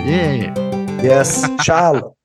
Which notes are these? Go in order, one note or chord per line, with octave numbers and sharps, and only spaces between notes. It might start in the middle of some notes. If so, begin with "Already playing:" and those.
Already playing: F2 G5
G3
G3
C3
G3 C5
G3 G4
D3 G4
D3 D5
C5
F3 B4
C4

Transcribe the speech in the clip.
Yeah! Yes. Charles,